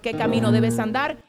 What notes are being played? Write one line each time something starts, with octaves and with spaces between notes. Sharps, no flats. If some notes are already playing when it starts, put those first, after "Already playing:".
D#3
C3
A#2